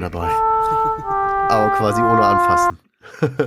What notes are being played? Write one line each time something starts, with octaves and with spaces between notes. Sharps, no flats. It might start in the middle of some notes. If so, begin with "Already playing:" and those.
A4
G4
F4